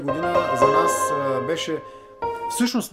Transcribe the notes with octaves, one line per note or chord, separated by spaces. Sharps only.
C5 D#5
F5
C5 D#5
G#4 C5
A#4